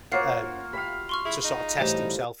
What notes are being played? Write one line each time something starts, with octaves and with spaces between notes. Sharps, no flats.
A#3 F4 F#4 C5 C#5 F5 F#5 C7
G4 E5 F5 G5 B5
C6 C#6 F6
E4 G#4
D#4
A2 E3 G3 G4 C5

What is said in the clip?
um, to sort of test himself.